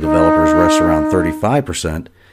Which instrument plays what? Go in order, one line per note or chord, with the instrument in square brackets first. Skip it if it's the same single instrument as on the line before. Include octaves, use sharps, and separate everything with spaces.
[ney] D#4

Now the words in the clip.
developers rest around 35%,